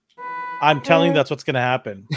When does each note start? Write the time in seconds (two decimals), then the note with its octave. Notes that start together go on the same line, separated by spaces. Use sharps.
0.20 B4
0.85 C#4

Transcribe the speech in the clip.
I'm telling you, that's what's going to happen.